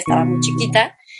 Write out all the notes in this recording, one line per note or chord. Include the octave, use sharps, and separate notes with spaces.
B2 D#3 C#6